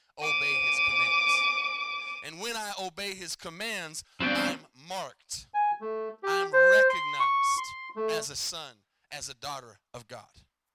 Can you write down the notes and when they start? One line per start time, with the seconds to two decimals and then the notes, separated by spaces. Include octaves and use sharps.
0.22 D6 D#7
4.20 B3 C4 D4 F#4 G5
5.54 G#5
5.81 A3
6.23 G4
6.53 C5
6.89 C6
7.20 C#6
7.57 C6
7.96 A3